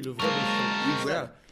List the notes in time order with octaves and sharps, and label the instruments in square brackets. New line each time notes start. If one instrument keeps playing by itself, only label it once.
[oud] F#3 G#3 A#3 [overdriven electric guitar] C4 A#4 [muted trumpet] A5 [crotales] C#6